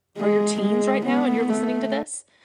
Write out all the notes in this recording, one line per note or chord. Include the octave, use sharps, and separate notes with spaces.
G#3
G#3
B3
A3